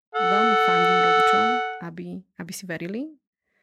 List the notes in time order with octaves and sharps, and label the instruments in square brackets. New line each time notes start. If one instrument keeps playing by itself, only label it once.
[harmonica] A4 F#5